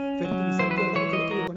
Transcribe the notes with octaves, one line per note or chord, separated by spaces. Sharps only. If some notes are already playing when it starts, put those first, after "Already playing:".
Already playing: C#4
F#3
E3 C5
B4
C5
E3 C#5
D#5
F#3 A#4